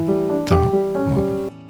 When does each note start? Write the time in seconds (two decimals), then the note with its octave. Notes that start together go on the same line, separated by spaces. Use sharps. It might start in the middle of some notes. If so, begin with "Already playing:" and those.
Already playing: E3
0.08 G3
0.29 D4
0.51 G4
0.73 G3
0.95 C#4
1.16 G3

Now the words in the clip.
Да.